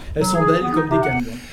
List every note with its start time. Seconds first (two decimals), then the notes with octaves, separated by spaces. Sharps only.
0.20 F#3
0.34 G#4
0.62 B3
0.74 D#4
0.90 C3
1.02 F#5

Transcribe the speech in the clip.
Elles sont belles comme des camions.